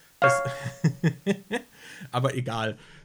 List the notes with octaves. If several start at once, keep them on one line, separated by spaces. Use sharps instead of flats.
C#5 F5